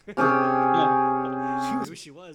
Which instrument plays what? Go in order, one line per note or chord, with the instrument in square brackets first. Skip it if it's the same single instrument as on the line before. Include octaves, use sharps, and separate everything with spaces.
[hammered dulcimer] C3 C#4 G4 G#4